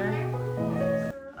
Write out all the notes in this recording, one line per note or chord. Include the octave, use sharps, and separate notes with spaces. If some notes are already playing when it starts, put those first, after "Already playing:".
Already playing: B2 F#4
G#4
B4
A2 E3 D#5
D#5
C#5